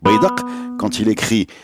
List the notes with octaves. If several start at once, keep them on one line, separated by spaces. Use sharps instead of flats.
B3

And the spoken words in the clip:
Baïdak, quand il écrit